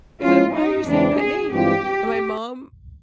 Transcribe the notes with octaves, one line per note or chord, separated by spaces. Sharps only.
F3 G#3 C#4 E4 F4
D#4
E2 C#3 E3 G#3 C4 D4
G#4
G2 E3 G#3 C4 F4 G4